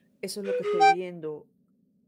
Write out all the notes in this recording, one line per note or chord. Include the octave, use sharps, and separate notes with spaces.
B4
G#4
G5